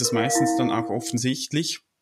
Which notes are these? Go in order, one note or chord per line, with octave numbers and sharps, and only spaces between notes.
A#4
F5
F5
E4